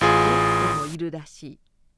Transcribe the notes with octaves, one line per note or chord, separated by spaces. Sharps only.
A1 F4 G#4 D#6